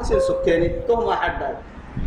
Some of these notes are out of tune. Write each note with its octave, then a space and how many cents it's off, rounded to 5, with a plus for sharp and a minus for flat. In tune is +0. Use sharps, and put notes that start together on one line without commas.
C5 +40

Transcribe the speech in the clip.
اسم سكيني. تهما حدها.